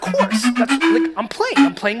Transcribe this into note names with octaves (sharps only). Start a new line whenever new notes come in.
F#3
G3
A3
B3
B3
C#4
E4
C#4